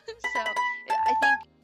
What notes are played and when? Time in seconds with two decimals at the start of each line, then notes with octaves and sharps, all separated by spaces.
0.24 B5
0.35 B5
0.46 B5
0.56 B5
0.90 A5
1.06 A5
1.22 G#5